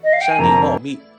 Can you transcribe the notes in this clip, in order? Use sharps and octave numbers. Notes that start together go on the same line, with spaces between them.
D#5
F5
G5
G#5
F1 F2 D3 F3 A#3 A#5